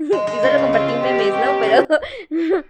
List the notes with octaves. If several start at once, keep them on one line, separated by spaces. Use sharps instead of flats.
G#3
G#3
C#3 F4
C#3
C4 F4
G#3
B2 G4
C4
C#4 G4
A#3
C#3